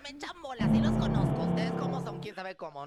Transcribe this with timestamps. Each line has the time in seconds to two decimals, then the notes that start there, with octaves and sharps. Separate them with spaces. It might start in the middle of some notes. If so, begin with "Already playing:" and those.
0.61 E1 D#3 A3
1.16 C#3 F3